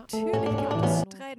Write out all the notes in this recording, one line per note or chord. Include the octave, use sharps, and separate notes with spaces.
A3
A2 C#4
D4
A2 C#4
E3 D4
B3 C#4